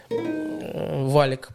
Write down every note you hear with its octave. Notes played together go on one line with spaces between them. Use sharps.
A#4
E4
D#4